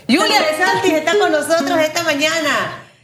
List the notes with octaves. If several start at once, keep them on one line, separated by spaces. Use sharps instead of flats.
D#4 D#5
C#5
C5 D#5
A#4
G#4
C#4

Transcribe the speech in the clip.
Julia de Santis está con nosotros esta mañana.